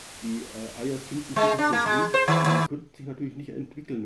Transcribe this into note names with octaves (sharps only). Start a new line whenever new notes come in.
G#3
D4
A#3
G#3
C5
D#3
D#3